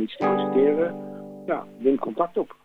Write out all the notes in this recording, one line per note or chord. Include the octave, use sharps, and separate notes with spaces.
D3 G3 B3 G#4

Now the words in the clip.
iets te presenteren, ja, neem contact op.